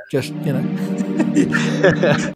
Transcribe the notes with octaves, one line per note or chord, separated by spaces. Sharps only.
D#3 F#3 G3 A#3 D4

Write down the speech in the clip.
Just you know, you,